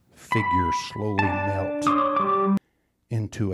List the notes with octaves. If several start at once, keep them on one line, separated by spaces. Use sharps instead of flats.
B5
D4 A5
C#5 C6 D6 D#6
G3 D6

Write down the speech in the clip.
figure slowly melt into